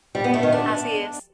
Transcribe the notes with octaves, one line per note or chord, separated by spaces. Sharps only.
G3
B3
A3
D#3
D4